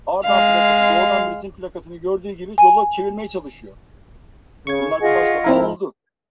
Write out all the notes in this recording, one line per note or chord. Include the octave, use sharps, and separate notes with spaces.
G#3 F5
G#5
C#3 C#6 G#6
F4 G#4 D#5 F#5
G#2 F3 C4 D#4 E4 A#4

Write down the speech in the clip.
Ardahan plakası doğudan birisinin plakasını gördüğü gibi yola çevirmeye çalışıyor. Bunlar birkaç Hı. defa oldu.